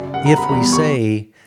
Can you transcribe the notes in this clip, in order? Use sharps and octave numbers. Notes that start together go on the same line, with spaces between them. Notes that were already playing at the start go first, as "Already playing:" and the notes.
Already playing: F#2 C#3 F#3 D5
F#5
A#5
B5
E2 B2 G3 A#5
C#6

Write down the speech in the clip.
if we say